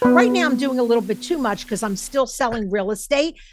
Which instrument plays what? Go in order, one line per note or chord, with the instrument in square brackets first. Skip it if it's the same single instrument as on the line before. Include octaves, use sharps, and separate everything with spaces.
[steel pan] B3 B4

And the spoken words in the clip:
Right now, I'm doing a little bit too much because I'm still selling real estate.